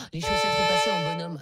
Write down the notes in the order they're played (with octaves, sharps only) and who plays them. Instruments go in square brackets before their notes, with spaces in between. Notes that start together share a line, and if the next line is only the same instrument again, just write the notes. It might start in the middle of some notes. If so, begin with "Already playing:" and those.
[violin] A4 D5